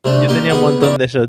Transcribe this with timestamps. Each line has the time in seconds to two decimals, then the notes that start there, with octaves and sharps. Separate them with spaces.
0.05 C3 A3 D4
0.28 A#3 D#4 G4
0.49 B3 G#4 F#5
0.81 E2 D#3 C#5 D5